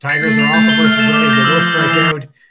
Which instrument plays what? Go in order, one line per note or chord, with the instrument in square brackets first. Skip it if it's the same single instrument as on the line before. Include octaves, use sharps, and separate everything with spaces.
[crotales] A6 C7
[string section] A3 [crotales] A6
[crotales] C7 F7
[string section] A3 [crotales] G6
[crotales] C7 G7
F6
A6 E7 G7
D6
G6 A#6
[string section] F3 [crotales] E6
[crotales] G6 C7
[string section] E3 [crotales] G6
[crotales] C7 F7